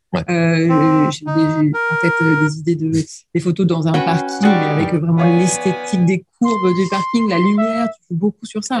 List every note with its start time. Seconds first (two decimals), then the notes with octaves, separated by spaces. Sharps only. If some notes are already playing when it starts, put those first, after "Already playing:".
0.69 C4
1.27 D#4
1.74 A#4
3.94 C#4 F#4 B4 G5
4.43 G3 G#3 D#4 F#4 D5
5.18 B3 F4 C#5 D5 F5 G#5
6.44 C6
6.91 C6
7.28 C6
7.57 E5